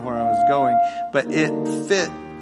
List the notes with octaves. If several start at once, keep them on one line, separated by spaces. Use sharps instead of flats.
F5
D3 G3 A#3 D4 D#4 F#4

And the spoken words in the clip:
where I was going, but it fit